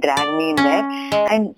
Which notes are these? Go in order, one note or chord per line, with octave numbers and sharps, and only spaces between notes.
D5
C#4
G#3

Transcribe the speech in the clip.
drag me in there. And